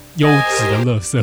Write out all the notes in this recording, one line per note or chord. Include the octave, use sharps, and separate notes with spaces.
G4 A#4 C5 D#5 G#5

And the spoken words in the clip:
优质的乐色。